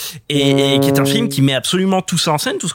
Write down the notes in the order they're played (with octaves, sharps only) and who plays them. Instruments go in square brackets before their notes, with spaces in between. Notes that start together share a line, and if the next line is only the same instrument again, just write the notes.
[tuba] C#3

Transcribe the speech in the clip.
et, et qui est un film qui met absolument tout ça en scène, tout ce